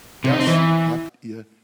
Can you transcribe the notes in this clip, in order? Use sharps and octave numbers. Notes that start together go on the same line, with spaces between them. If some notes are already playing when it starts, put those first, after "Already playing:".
C3
D#4
C4
E3